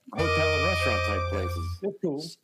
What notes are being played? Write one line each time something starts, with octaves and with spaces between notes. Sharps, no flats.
F2 A#4 D#5 D6
C5